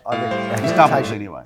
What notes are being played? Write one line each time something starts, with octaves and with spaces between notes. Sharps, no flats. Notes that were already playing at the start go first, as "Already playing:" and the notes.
A2 F5
G3 C5
A2
E5
A2 D5
A2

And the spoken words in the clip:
I reckon, It's doubles anyway.